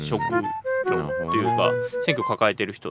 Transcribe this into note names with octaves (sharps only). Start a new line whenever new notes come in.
A#5
F4
A5
C5
F#4
C5
C#6
G#5
B4
B4
D5
C6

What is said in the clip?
職業なるほどね。というか、選挙抱えてる人。